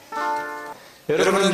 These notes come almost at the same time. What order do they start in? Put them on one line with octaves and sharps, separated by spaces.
A4 D4 F4